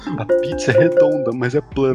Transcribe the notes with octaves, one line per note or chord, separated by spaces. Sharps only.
D4
F4 C5
D4
F4 C5
C5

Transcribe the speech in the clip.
A pizza é redonda, mas é plana.